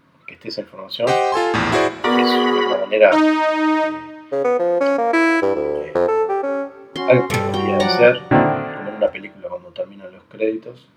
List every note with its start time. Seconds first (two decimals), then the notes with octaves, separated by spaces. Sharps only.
1.07 G4 C5 D#5 F#5 G5
1.32 F4 A4 G#5 C6
1.54 A#1 E2 A2
1.72 E4 F#4 G#4 C5 D5
2.04 B3 F#4 G#4 A#4 D5 B5
3.11 D#4
4.32 C#3
4.44 B3
4.59 F3
4.81 C#4
4.98 A#3
5.13 E4
5.42 G2
5.55 D2
5.95 F2
6.08 A4
6.29 G4
6.43 C#4
6.96 C#4 F#4 C6
7.30 G2 G3 A4
7.54 F#4 G5
7.80 F3 F#3 D5 F#5 A#5
8.31 D3 D#3 C4 D4 E4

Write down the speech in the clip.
que esté esa información, es de alguna manera eh, eh, algo que debería de ser, como en una película cuando terminan los créditos,